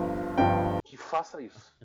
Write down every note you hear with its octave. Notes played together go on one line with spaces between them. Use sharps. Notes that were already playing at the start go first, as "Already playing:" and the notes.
Already playing: G1 G2 F3
G1 G2 F3 G5